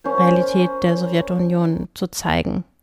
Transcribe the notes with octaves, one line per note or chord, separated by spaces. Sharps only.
C#4 A#4 C5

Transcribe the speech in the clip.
Realität der Sowjetunion zu zeigen